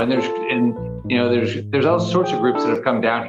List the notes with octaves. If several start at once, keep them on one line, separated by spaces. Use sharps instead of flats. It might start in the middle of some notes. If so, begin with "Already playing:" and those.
F4 A4 A5
A#1 B4
G#2
A2 F3 A3
G#4 G5
D4 E4 A4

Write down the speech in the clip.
And there's, and you know, there's there's all sorts of groups that have come down